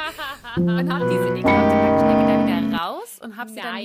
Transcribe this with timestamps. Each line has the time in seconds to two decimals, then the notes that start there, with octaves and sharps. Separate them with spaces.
0.57 F3
1.00 B2 F#3 B4
1.44 F#2 D#3 G#3 A3 G4 B5 C#7
1.95 C#3 A3 B3